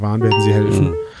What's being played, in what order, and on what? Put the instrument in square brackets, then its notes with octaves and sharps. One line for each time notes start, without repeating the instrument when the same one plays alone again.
[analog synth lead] F#4
[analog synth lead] G4 [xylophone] A#5
[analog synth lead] G#4
A4